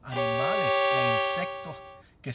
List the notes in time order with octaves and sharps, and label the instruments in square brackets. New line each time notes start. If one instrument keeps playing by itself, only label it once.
[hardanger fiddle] G4 C#5